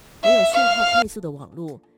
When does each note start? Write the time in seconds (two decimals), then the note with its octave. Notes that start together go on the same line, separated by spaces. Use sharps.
0.24 E5
0.54 F5